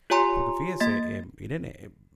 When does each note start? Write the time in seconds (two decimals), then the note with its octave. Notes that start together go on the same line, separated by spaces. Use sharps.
0.10 F4 G4 C#5 G#5 A#5 C6
0.80 A#3 D#5 A6